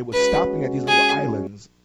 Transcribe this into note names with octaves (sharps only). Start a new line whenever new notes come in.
G#3 C#4 F#4 B4
G#4